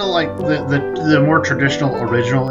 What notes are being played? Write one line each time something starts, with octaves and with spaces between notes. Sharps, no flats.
B3 D5
G2 D5
F#3 C5
G2 B4
B3 G4
G2 F#4
G3 C4
G2
E3
B3 D4
G3 G4
A4
G2 B4
G3